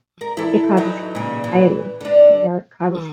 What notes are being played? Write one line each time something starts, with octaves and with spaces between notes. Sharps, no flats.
A#4
E4 A4
E3 F#3 D#4
A#2 C#3
E3
D3 D4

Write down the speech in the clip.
Mhm. it causes him anxiety you know it causes Mm.